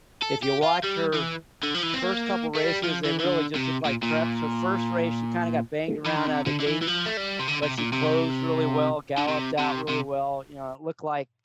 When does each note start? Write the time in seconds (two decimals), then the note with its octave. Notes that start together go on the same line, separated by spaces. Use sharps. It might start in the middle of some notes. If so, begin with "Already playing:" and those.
0.22 A4
0.42 G4
0.63 F4
0.83 G3
1.13 E3
1.63 D3
1.75 F3
1.83 E3
1.95 C4
2.04 A#3
2.55 A3
2.64 G3
2.84 F3
3.05 E3
3.20 E3
3.24 D3
3.55 C3
3.85 A#2
4.03 A#2
6.06 E3
6.17 D3
6.27 C3
6.46 D3
6.60 D3
6.67 E3
6.81 E3
6.87 F3
7.06 A3
7.17 G3
7.39 C3
7.48 D3
7.63 C3
7.78 A#2
7.93 C3
9.18 D3
9.28 C3
9.59 C3
9.89 C3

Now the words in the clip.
If you watch her first couple races, they really just looked like preps. Her first race, she kind of got banged around out of the gate, but she closed really well, galloped out really well. You know, it looked like